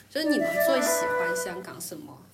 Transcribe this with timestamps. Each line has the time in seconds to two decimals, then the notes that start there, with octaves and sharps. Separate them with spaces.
0.24 D5
0.40 E5
0.55 D5
0.66 E4
0.77 D4
0.87 B4